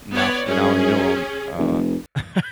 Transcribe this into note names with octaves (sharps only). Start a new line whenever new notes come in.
B3 C#5 D5
F#2 C#4 G#4
F1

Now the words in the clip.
now, now I know I'll, uh,